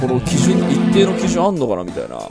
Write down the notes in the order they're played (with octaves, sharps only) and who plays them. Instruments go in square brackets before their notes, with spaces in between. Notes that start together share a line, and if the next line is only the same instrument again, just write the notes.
[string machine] F3 A3 B3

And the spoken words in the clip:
この基準、一定の基準あんのかなみたいな。